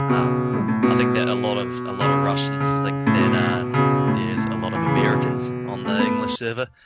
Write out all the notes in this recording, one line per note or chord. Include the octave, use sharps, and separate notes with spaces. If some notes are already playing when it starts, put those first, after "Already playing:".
Already playing: C#3
B2
A2
A2
B2
C#3
C#3
A2
B2
C#3
B2
A2
A2
E3
C#3
B2
A3
B3